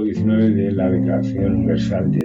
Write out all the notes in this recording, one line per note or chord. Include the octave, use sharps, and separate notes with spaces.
G#2 F3 A3
A#2 G3 C4
C2 A#2 F#3 A3 C#4
D3 G3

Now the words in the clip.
19 de la Declaración Universal de